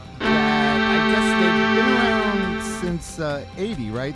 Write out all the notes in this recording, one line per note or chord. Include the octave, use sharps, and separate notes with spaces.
A3 G4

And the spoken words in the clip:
that I guess they've been around since uh, '80, right?